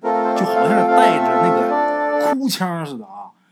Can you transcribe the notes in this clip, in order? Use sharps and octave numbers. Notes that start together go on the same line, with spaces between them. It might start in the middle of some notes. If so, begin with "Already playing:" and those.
A3 C4 F4 A4 A#4
A#4
C5
D5
A3 C4 F4 A4
F5
F5
G5
A3 C4 F4 A4 F5
E5
E5
A3 C4 F4 A4
D4 A4 D5
D4 A4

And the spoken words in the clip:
就好像是带着那个。哭腔似的啊，